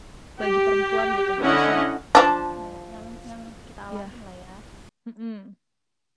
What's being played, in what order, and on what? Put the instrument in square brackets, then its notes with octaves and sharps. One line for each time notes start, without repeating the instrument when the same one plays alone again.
[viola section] G4
D3 C#4 E4 D#5 F#5
[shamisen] F3 D4